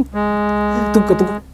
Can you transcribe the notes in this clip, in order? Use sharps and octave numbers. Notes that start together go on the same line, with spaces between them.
G#3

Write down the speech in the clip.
itu ketua